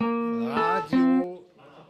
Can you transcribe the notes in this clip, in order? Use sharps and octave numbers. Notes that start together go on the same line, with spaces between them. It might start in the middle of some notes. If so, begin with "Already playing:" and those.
A#3
A4
C4